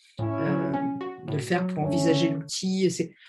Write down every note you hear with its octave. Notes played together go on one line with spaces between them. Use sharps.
A2 C#4 E4
F#3
C#4
F#4
A2
F#3
G2 A3 C#4
D3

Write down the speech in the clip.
Euh, de le faire pour envisager l'outil.